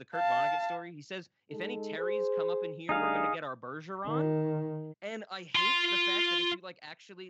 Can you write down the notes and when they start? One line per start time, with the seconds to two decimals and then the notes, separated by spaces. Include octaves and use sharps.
0.16 F5 A5
1.51 G#3 D#4 A4
1.97 G#4 C5
2.89 G3 A3 D4 D#4 G#4 F5
4.07 D#3
5.55 F4 C6